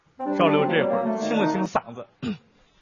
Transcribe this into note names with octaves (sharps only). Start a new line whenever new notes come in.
C4
G3 D4
D4
F#3 C4
A#3
G3
A#3
A3
D#3 A#3
D4
D#4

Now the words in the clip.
赵六这会儿清了清嗓子，